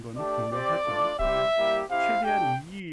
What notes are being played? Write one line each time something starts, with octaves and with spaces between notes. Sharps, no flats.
A3 D4 G4 D5
C4 G4 D5
A3 D4 F4
G3 C4 G4 E5
G3 A#3 E4 G4
C4 E4 G4 F5
A3 D4 G4 G5